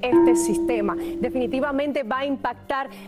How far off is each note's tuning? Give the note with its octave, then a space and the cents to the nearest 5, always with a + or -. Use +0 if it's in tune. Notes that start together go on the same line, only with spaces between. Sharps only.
E4 +35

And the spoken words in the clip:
este sistema. Definitivamente va a impactar